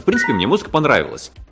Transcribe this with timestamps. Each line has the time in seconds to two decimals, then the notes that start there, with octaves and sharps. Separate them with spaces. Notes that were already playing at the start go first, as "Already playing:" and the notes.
0.13 F#6
0.16 A#6
0.20 B6
0.24 A#5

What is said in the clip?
В принципе, мне музыка понравилась.